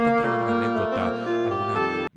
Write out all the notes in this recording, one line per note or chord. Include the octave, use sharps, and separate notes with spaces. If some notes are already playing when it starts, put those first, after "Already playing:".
Already playing: A#3
A#2 G3 A3
A#3
A3
C4
A#2 G3 A#3
F4
G4
F2 D#3 G3 A4